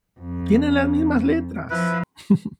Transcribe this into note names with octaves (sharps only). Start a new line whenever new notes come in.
F2
F3 E4 B4